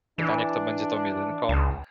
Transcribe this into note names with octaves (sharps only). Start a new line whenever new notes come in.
E3 D4
C#2